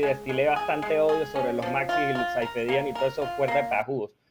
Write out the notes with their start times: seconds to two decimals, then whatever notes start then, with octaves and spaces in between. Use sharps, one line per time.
0.03 G#3
0.29 G#3
0.56 G#4
0.82 G#3
1.09 G#4
1.36 C#4
1.62 F3
1.89 F4
2.15 F4
2.42 A#4
2.69 A#3
2.95 A#4
3.22 F4
3.48 A#3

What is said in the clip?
destilé bastante odio sobre los Maxis y el Saifedian y todo eso cuerda de pajudos